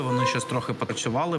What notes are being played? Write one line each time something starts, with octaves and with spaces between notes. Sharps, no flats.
B4
C5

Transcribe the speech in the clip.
Вони щось трохи попрацювали.